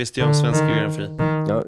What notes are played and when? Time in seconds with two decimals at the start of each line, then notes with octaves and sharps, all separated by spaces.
0.20 D3
0.52 D#3
1.19 D#3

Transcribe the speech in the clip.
visste jag om svensk geografi. Ja,